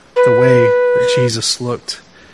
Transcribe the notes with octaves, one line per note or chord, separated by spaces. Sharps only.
B4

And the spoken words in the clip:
the way that Jesus looked